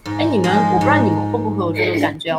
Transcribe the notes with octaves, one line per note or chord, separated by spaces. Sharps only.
G#2
F3 G#3
G#2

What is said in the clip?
哎，你们我不知道你们会不会有这种感觉啊？